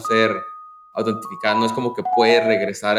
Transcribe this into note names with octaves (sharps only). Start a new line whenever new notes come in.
D#6
D#6
C#6
B5
F#5
G#5
E5
E5